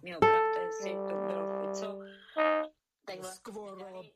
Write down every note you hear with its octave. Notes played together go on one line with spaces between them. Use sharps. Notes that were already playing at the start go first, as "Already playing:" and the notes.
A4
G3
D#4